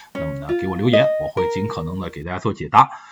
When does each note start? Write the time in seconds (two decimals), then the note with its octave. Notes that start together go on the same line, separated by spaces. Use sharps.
0.15 C#4
0.49 F4
0.93 D#5
1.37 A#4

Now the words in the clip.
那么呢给我留言，我会尽可能的给大家做解答。